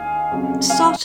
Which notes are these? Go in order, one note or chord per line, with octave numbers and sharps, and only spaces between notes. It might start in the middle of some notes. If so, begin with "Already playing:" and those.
Already playing: D#2 G#4 F5 G#5
F2 C#3 F#3
F5 G#5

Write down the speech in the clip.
sort